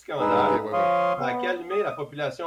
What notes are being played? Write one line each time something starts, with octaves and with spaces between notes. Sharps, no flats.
G2 G#3 D#4 G#4 B4 E6
F3 C#5 F5 C6 D#6
B3
D#6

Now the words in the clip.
scandale. Okay, Ça a calmé la population